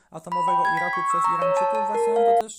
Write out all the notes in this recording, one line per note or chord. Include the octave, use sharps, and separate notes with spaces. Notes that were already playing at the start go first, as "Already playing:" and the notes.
B5
G5
G#6
B6
C#6
E6
A#5
C#5
A5
A5
A#4
F5